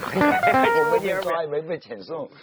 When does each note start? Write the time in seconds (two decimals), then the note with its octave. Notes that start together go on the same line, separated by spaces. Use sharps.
0.21 D4
0.32 F#5
0.43 F5
0.54 C4
0.65 A#4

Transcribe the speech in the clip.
还还还出污泥而不染，没被遣送。